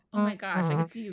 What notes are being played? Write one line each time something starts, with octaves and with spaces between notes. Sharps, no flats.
G#3
F#3
E3
D3
E3